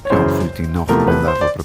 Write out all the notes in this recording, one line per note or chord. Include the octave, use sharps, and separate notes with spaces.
C#5
F#2 C#3 E3 C5
E2 C3 F3 A3 A#4
B4
C5
D5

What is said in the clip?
que é um folhetim não recomendável para